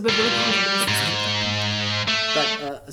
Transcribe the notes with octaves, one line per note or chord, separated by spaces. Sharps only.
G3 F4
G3
G#2
A3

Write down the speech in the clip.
by bylo divný, kdyby tak, se mhm, sčítalo. Tak, eh,